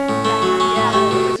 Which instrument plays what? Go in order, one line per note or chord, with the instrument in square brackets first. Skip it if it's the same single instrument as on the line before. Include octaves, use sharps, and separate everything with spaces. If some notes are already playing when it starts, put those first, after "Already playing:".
Already playing: [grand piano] C#4
[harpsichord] A2
A3
F#3
C#4
A2
[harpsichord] A3 [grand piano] G4
[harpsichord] B2